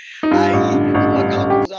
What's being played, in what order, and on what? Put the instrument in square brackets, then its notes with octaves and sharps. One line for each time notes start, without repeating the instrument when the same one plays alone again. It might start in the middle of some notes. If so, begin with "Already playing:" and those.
[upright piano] D#4
G2 F4
A1
D3
A1
G2
A1
G4